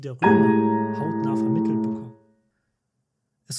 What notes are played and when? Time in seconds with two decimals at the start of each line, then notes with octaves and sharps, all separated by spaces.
0.22 A2 G#3 G4 A#5 G#6 D#7